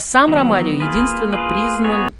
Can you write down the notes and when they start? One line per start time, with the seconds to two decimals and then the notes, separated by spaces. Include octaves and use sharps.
0.28 D#3 F#3 B3
0.80 A#3 F4 G#4 B4
1.33 A#3 F4 G#4 B4
1.84 B3 D#4 G#4 C#5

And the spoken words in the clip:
сам Ромарио единственно признан